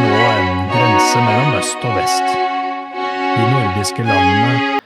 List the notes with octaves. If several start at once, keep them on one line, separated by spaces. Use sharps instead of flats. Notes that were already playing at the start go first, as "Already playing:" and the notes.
Already playing: C#4 F#4
B5
B3 D#4 F#4 C#5
D#5
C#4 F#4
C#4 F#4
C#4 G#4 G#5